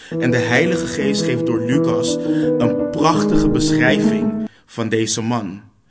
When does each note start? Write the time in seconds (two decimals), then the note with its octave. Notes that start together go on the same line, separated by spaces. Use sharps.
0.11 E3
0.29 B3
0.47 B3
0.64 E3
0.83 B3
1.00 G#3
1.18 E3
1.36 E3
1.55 B3
1.72 E3
1.89 B3
2.08 D4
2.25 D#3
2.43 B3
2.61 D4
2.79 D4
2.97 D#3
3.15 G#3
3.32 D#3
3.50 D#3
3.68 D#3
3.86 G#3
4.04 A3
4.22 A3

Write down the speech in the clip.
En de Heilige Geest geeft door Lucas een prachtige beschrijving van deze man.